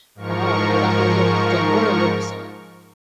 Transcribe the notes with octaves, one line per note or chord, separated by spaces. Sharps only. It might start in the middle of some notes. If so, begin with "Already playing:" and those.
G#2 F3 A#4 C#6